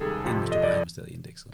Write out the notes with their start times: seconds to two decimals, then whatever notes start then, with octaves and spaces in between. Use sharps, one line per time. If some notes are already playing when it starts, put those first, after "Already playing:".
Already playing: C#2 C3 D#3 G3 G#4 A4
0.25 F2 C3 F3
0.52 D#5
0.63 D5